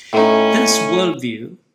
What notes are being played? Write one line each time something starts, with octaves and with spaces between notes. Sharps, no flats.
A2 C#4 D#4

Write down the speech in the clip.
This worldview,